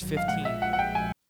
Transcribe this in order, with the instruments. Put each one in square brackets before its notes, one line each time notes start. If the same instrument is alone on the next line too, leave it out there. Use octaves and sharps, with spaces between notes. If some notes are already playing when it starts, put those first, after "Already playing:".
Already playing: [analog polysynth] A#1 G#2 D#3 F#3
[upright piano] F5
[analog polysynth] A#1 A#2 F3 G#3 [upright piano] F#5
[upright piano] E5
F#5
F#5
G5
G#5